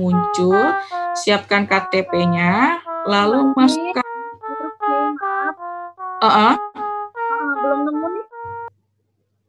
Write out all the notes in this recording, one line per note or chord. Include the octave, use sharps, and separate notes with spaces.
G#4
G4
F4
F#4
F4
E4
G#4
A#4
A#4
A4
G#4
G4
F4
F#4
G#4
G#4
A#4
G#4
A4
A#4